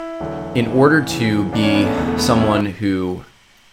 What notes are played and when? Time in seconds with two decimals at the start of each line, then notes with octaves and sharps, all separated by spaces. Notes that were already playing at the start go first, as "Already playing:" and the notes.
Already playing: E4
0.20 E1 E2 D3 F#3
0.65 A1 A2 E3
1.09 E2 C#3 E3
1.52 A1 G#2 E3 D4
1.63 C#4
1.75 B3
1.85 A3
1.97 E1 E2 D3 B3
2.08 A3
2.18 B3
2.30 C#4
2.40 B2 E4